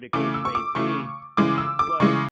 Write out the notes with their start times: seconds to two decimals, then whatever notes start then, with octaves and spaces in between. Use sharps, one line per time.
0.13 C#3 E3 A3 D6
0.34 E6
0.45 C#6
0.55 D6
0.75 C#3 E3 A3 C#6
1.37 C#3 E3 G#3 D6
1.58 E6
1.79 D6
2.00 C#3 E3 G#3 C#6